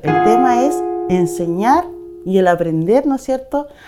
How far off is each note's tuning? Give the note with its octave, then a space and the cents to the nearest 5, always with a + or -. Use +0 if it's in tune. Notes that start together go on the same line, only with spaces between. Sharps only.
F4 -5 G#4 +0 F#5 -25